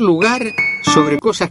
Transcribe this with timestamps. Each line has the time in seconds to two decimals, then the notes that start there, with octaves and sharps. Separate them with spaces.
0.22 D#7
0.58 C#7
0.87 D4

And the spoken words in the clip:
lugar sobre cosas